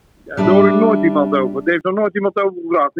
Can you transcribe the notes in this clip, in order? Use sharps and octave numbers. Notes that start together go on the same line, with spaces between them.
G3 D4 E5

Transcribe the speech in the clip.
Daar hoor ik nooit iemand over. Daar heeft nog nooit iemand over gevraagd.